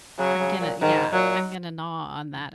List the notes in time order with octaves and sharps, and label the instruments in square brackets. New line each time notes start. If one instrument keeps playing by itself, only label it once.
[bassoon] C#3 [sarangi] F#3
[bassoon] C#3
A#2
[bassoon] G#2 [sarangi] D#3
[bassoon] A#2 [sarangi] F#3